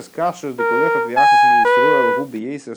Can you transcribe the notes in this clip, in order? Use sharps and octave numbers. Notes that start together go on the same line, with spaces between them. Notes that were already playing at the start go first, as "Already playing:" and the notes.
A#4
G#5
B4